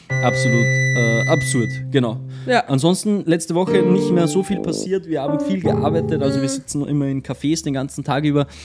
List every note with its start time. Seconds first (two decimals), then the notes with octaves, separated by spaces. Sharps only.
0.10 C3 B6
3.67 D3 G3 A#3
4.20 G5
4.51 G#1
5.26 C#4 D4 C#5
5.64 F#2 A#2 D3 A3 G4 G#4